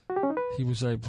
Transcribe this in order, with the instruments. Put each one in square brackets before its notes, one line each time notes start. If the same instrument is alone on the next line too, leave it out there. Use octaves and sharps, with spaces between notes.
[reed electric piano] F#4
G4
C#4
D#4
B4